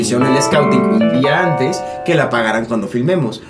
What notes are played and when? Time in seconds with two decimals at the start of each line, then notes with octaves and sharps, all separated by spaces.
0.21 E4 A4 D5
0.52 G3 A3 F#4 C6
1.01 E3 D5
1.24 C5 D5 F#5 A#5 D6